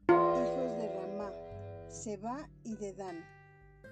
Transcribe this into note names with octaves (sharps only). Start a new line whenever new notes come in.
E2 F4